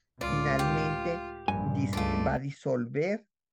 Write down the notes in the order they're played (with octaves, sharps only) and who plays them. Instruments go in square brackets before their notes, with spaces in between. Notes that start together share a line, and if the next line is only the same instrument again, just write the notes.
[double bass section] C#2 A2 [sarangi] F4 [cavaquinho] D5
[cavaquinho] G4
[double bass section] A#1 [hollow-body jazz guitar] G2 G#5
[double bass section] C#2 [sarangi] A3 [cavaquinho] F4 D5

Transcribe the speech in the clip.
finalmente va a disolver